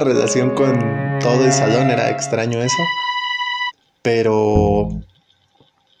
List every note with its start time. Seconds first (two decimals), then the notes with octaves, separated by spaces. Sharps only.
0.11 G#3 C#5
0.55 C#3
1.42 E5 F5
2.62 B5
4.55 A1 F#2 E3 G#3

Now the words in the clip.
relación con todo el salón, era extraño eso, pero